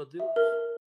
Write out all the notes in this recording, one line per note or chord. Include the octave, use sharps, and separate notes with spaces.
E5
A#4
A#4